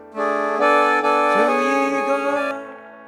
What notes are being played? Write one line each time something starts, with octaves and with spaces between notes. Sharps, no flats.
A3 D4 G#4
B3 D4 A4 D5 G#5
B3 D4 A4 D5 G#5
G#4 C#5 G#5
G#4 C#5 G#5
D5 G#5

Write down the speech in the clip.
就一个